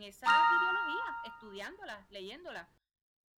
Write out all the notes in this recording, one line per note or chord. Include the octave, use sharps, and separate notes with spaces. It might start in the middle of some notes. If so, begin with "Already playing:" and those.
A#5 D#6 F6 A#6 F7